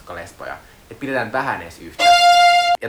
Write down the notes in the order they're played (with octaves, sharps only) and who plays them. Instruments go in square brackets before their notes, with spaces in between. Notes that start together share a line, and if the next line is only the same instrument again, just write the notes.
[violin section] F5